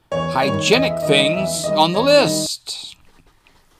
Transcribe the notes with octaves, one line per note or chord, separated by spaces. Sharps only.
E2 C#5
D#3 G3 C#5
E2 D#5
E5
D#3 G3 D#5
D#5
E2 E5
D#3 G3 D#5
E2 C#5
D#4
D#3 G3